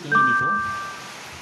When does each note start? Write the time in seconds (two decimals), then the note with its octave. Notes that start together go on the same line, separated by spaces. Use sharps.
0.12 D6 G6